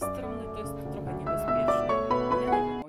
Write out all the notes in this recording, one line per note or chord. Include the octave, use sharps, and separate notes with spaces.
F#2 D5 D6
A3
A3
C#3
D2
D2
G#3 E5 E6
B2 E5 E6
B2 D5 D6
A3 C#5 C#6
B2 B4 B5
B2 B4 B5
F#5
B2 G#4 G#5